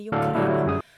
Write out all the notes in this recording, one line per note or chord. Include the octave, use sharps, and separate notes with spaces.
A2 D3 F#3 A4 D5 F5
D3 F#3 G3 A3 D4 E4
F#2 G#4 D#6